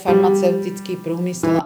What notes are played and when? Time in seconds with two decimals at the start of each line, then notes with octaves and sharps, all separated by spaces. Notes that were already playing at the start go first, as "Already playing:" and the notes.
0.08 G3
1.43 E3